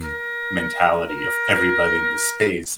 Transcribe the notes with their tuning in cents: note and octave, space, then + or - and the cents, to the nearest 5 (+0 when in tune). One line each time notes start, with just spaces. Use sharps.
A#4 +25
A#4 +20